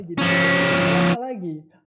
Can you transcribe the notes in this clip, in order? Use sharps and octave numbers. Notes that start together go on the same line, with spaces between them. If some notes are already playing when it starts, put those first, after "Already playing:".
F3 C#4